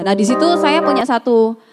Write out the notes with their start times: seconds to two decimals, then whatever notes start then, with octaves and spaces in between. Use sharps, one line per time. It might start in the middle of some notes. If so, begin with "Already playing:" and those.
0.02 G3
0.28 D#4 G4 C5 D#5
0.55 G3
0.82 G4 C5 D#5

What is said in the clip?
Nah di situ saya punya satu